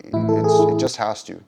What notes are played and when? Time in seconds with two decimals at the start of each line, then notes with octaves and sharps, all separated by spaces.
0.13 A2 E3 E4
0.29 A4
0.44 G#4
0.59 E4